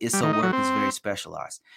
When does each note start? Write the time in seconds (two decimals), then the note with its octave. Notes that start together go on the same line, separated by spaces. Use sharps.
0.13 G3
0.23 D#3
0.33 D#4
0.43 F#3
0.53 C4